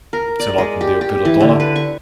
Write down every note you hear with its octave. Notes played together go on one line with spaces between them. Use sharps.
A#4
D5
G#3
G4
G4
E3
D3
B4
C#6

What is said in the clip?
celoten del pelotona,